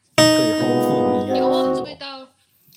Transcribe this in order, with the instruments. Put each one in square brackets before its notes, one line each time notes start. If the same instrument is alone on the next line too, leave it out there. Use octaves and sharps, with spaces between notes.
[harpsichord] D#4
[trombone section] A#2 G#3 B3
C4 F#4